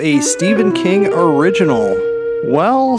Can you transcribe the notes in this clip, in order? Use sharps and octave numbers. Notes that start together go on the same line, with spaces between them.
D4
B4
C#5
F#4
E4
G4
A#4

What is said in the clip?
a Stephen King original. Well,